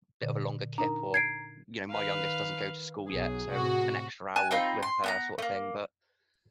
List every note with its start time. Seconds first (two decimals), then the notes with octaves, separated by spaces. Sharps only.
0.22 A#2 D3
0.78 D4 D#4 A#4 A#5
1.14 G#6 C7 D7
1.90 D#3 B4 F5
3.08 B1 F#3 G#4
3.52 A2 C3 F#4
4.36 G#5 A5 F#6
4.51 C4 D#4 F4 B5
4.83 C6
5.04 B3 A5 A#5
5.38 A3 A#3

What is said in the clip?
bit of a longer kip, or you know, my youngest doesn't go to school yet, so an extra hour with with her sort of thing. But